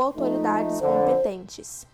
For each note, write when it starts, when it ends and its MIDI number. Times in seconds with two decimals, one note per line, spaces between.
0.17 0.76 53
0.17 0.76 57
0.17 0.76 63
0.81 1.14 41
0.81 1.14 50
0.81 1.25 72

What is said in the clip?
autoridades competentes.